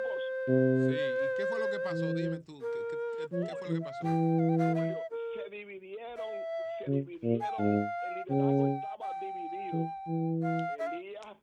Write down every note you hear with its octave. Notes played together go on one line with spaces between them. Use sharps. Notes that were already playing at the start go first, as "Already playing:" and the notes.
Already playing: C5
C3
E3
A#4
F3 C#5
E5
C#5
E3
E5
F5
E3 G5
F5
G5
F5
E5
A#4
E5
C#3
A#2
G#5
G5
G#2 F5
C#3 G5
G5
E3
E3
F5
E5
F5